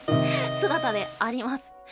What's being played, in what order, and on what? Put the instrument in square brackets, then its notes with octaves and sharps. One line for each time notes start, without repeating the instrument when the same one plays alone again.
[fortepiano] C3 D#3 [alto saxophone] D#5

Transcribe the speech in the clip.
姿であります。